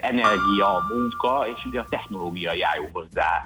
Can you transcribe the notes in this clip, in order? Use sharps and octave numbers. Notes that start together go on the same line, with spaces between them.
D6 F6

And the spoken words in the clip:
energia, a munka, és ugye a technológia járul hozzá